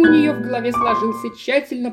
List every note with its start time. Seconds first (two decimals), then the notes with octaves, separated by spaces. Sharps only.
0.04 A#2 G3 B3 F#6 G#6
0.74 D6
0.81 C#6
0.88 C6 D6